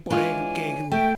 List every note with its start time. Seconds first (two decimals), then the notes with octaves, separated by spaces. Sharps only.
0.10 E3 G#3 D4 F4 C#5 G#5
0.92 A3 E5 G5